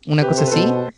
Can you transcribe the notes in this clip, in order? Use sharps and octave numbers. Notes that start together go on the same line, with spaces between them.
C3 G4 B4
A4 C5
B4
B2 A4 C5